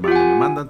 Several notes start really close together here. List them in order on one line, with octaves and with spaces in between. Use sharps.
G4 F4 F#5 G#5